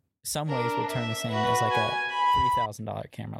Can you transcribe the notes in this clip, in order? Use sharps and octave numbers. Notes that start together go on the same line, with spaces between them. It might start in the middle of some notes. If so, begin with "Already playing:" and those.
D4 A#4
E5
F#4 B4
G#5
B5